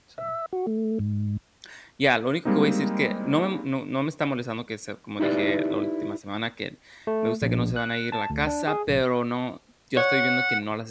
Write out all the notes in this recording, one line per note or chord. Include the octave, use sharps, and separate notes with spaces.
E5
F#4
A3
G#2
G3 G#3 A#3 C4 D#4
D#4 E4 G4 B4 D5
A3
A#1
F#6
A5
D2
D4
G#4
A#1
C#5 F#5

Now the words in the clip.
so. Ya, lo único que voy a decir que no me, no, no me está molestando que, se- como dije la última semana, que me gusta que no se van a ir a la casa, pero no, yo estoy viendo que no las